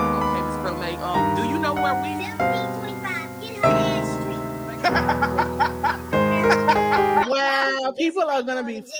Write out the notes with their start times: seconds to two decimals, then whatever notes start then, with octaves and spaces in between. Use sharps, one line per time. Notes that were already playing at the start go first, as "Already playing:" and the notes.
Already playing: D#2 D#3 G#3 B3 D6
0.21 B5
1.14 G2 D#3 G3 A#5
1.77 F#5
2.39 B2 G3 C4 F5
3.63 D2 C3 D#3 G#3 E5
4.89 E2 B2 F#3 B3
6.12 G#2 D#3 G#3 C5
6.44 A#4
6.76 G#4
6.96 G4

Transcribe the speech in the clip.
okay, Miss Pearl May. Um, do you know where we? 1725, get her ass straight. Thanks for the information. All right now. Wow, people are gonna be Going to jail.